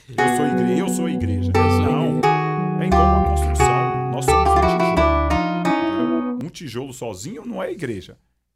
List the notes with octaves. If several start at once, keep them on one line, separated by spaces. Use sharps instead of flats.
B3 F#4 G#4
F#3
B3
F#2
B3 G4 A4
D#3
D#3 F#4 G#4
F#3
D2 F4 G4
D2
C3 F#4 G#4
C3
D2 G4 A4
F4 G4
F4
F3 E4 F#4
E4 F#4
D2 D4 E4
F3 D#4 F4
C#4 D#4 E4
B3